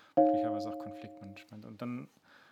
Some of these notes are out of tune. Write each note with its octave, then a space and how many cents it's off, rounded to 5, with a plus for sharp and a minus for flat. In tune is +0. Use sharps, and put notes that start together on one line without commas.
D#4 +0 C#5 -25 F5 +5